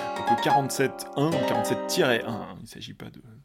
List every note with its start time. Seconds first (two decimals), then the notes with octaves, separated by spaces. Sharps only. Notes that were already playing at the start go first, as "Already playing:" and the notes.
Already playing: G3 C#4 F4
0.16 A#5
0.27 G#5
0.38 A#5
0.50 G#5
1.32 G3 C4 D#4
1.43 A#5
1.55 G#5
1.66 A#5